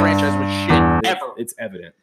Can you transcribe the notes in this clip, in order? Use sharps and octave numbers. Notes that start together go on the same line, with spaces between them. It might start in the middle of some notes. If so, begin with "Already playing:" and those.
Already playing: G2
E2